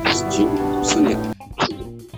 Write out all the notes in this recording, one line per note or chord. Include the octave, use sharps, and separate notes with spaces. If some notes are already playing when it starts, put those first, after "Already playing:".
Already playing: E4
B2
G3
D4
B2
B3
A3
A2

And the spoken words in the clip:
Os times, todos se uniram.